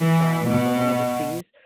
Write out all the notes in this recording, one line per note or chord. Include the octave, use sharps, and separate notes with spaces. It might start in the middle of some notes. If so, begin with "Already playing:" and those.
Already playing: E3
B2